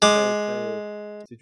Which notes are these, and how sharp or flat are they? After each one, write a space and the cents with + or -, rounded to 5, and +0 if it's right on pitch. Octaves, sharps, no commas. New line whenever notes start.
G#3 +10 D6 +20